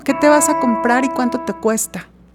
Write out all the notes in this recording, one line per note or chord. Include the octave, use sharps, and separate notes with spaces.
E4 C#5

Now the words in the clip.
¿Qué te vas a comprar y cuánto te cuesta?